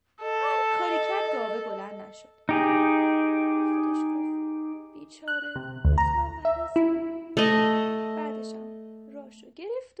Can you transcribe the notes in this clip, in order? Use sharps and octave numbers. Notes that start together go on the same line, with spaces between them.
A4 D#5
D#4 G4 G#4
F#6
C3
D2
A#5
E5
E4
A3 D#5